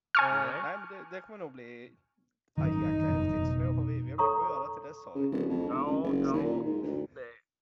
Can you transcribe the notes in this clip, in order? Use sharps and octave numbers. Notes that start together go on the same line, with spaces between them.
G#5 C#6 F6
G#1 F#2 D#3 D#4
F#1 F2 B2
A4 C#5 A#5 C#6 D#6
C#3
D1
F2
F1
C#2
F#1
D#2
A#2
G#2
D2